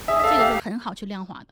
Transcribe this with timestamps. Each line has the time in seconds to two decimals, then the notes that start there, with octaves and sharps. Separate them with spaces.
0.08 G#4 E5
0.19 E5
0.23 A4 F5
0.39 G4 F5